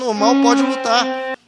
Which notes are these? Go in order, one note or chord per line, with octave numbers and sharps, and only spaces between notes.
C#4
C4
C4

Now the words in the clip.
normal pode lutar.